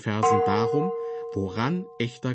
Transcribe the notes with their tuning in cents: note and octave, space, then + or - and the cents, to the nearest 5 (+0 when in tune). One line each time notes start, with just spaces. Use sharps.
A#4 -10 F#5 +0 C6 +0